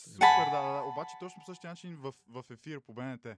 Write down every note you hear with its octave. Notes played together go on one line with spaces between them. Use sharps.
F#5 G#5 A5 B5